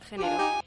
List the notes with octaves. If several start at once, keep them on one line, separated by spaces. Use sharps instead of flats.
G4
D4 F4 G#5
D#4 G4